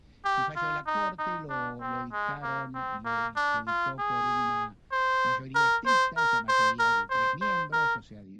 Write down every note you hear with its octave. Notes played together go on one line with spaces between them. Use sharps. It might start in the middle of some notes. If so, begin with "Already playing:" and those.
G4
F4
D#4
D#4
D4
C4
G#3
A#3
C4
A#3
D4
F4
G#4
C5
A#4
C5
A#4
C5
A#4
C5
C5
A#4